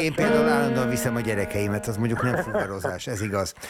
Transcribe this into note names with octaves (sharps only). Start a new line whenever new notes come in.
G#3 A#3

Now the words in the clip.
Hát én például állandóan viszem a gyerekeimet, az mondjuk nem fuvarozás, ez igaz.